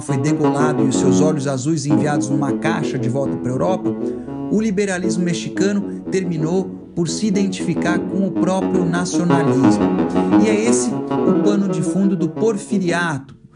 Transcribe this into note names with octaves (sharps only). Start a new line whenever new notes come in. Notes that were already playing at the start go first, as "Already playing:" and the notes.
C#3
D#3
C#3
B2
A2
F#2
G#2
F#2
G#2
G#2
A2
A2
B2
A2
E2
F#2
A2
A2
B2
C#3
A2
A2
G#2
F#2
E2
F#2
F#2
E2
F#2
E2
F#2
E2
E2
G#2
F#2
A2
G#2
F#2
E2
F#2
F#2
D#3
C#3
B2
G#2
F#2
E2
F#2
G#2
A2
B2
C#3
C#3
B2
F#3
E3
D#3
F#3
E3
E3
D#3
C#3
B2
F#2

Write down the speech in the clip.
foi degolado e os seus olhos azuis enviados numa caixa de volta para a Europa, o liberalismo mexicano terminou por se identificar com o próprio nacionalismo. E é esse o pano de fundo do porfiriato,